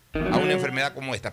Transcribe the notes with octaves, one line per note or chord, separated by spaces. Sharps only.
D#3
E2
F#3
G2
F#3